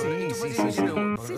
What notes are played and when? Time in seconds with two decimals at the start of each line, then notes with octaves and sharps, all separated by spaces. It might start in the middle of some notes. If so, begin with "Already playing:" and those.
Already playing: A#4
0.58 G#2 G#3
0.78 G2 G3
0.97 G#3